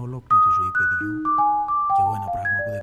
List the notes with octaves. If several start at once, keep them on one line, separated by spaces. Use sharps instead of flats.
D#6
F#6
D#4
D6
G#5
D6
G5
A5
F5
G#6
D5